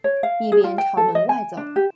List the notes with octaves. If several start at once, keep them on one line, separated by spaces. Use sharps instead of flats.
C#5
F5
G#4
F4
G5
A4
D#5
G#5
D4
G4